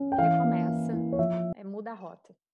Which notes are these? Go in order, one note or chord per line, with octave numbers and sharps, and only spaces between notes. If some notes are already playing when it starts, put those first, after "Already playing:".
Already playing: C#4
G5
E3 F5
A#3
E4
E4
C#5
F3 E5